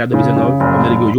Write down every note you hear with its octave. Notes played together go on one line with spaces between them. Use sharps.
C#3
C#3
F#1
F#1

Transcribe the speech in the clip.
A 2019. O Palmeiras ganhou de